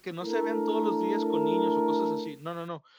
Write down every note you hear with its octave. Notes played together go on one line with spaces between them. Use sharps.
A3 D4 E4 A4 A#4